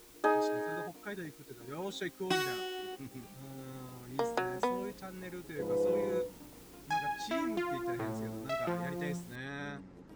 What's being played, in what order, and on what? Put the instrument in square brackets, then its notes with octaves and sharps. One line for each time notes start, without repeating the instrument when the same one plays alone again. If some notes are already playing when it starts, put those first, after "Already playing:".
[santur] D#4 G#4
[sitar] F#4
[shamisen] A#3
F#3
B3
[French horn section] G#2 F3 B4
[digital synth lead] G#5
E4
F4
A2
E5
F3